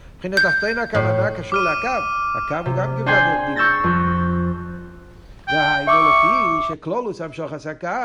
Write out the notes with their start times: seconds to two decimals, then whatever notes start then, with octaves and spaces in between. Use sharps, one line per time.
0.37 G6
0.95 A2
1.52 D6 F6 D#7
2.66 C3
3.06 D4 G#4 G5 C6 G#6 C7
3.56 C#6 E6 G6 A6 A#6
3.84 F2
5.47 G5
5.87 E5 C#6 D6 E6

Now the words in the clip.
בחינת תחתינו הכוונה קשור לקו. הקו הוא גם כן בדרך דילוג. והיינו לפי שקלולוס המשוך עשה קו